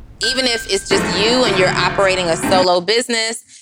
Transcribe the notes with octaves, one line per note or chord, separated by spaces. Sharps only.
G6
E2 G#2 F3 F#3 G#3 A3
F1 D2 F3 F#4 C#7 D7
A2 C3 D#3 G#3 C4